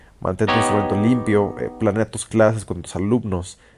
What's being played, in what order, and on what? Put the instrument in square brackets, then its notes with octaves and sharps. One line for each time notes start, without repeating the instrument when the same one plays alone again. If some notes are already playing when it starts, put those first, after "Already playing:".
[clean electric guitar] B3 D#4 G4 C#5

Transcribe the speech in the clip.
Mantén tu instrumento limpio, eh, planea tus clases con tus alumnos